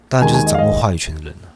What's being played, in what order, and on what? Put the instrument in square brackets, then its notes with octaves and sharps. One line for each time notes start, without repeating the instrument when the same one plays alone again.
[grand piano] D#2 D#3 G#3 G#5
G#5
D#5
F5
D#5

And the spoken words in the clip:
当然就是掌握话语权的人了。